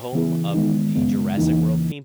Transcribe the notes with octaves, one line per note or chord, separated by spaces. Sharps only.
C#3 E3 B3 E4 G#4
D#3 G#3 B3 D#4
F#2 C#3 G#3 B3
E2 C#3 E3 A#3 D#4